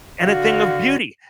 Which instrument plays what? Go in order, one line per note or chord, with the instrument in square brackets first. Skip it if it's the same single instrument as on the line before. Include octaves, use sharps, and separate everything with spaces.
[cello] D3 F#4 [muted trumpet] F5